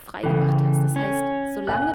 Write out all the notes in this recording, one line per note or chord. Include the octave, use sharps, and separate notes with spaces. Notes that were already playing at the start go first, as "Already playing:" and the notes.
C#3 E3 A4 G5
C#4
G#5 F#6